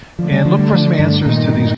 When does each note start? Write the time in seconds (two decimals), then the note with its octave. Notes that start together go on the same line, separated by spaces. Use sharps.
0.19 D3 F3 A3 D4
0.32 G3
0.45 F3
0.59 G3
0.73 F3
0.99 G2
1.26 G2 A#2 D#3 A3 D#4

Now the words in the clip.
and look for some answers to these